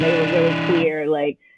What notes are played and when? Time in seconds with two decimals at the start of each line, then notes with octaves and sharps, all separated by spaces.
0.01 E3 D4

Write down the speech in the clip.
They were really clear, like,